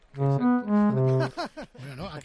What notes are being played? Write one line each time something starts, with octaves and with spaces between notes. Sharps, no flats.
C#3
B3
G#3
C3